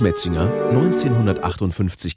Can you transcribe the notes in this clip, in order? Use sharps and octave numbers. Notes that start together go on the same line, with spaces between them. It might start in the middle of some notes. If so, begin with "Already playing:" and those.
Already playing: G#4
D3 G3 A#3 D4 F#4
A3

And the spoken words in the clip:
Metzinger, 1958